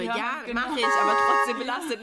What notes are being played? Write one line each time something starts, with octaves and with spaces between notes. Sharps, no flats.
G#4 C#5 A#5